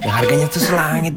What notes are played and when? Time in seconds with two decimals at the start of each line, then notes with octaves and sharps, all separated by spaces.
0.02 F5
0.07 A#5
0.12 D6
0.17 A#5
0.22 B4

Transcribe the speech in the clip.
yang harganya tuh selangit